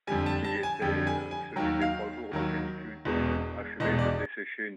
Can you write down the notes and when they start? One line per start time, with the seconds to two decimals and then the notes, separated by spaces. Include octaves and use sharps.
0.07 F2 D3 G3 G#5
0.26 A5
0.44 A5
0.63 G#5
0.82 F2 D3 G3 G5
1.07 G#5
1.31 G#5
1.56 D#2 D#3 F#3 G5
1.81 F5
2.31 D#2 D#3 F#3
3.05 E1 E2 B2 G#3
3.80 E1 E2 B2 G#3 D#5
3.99 D5